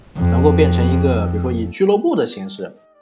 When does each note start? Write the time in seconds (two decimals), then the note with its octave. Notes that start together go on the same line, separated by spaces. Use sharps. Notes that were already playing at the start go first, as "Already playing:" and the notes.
0.17 F2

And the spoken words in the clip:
能够变成一个比如说以俱乐部的形式